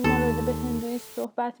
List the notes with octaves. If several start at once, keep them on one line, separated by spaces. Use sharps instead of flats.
D#2 A4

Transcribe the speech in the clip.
ما راجع به هندویست صحبت